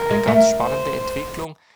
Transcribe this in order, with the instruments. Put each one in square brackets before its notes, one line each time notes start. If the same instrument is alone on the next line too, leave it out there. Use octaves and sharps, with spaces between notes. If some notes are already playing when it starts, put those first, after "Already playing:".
Already playing: [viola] A#4
[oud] G#3
A3
[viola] C5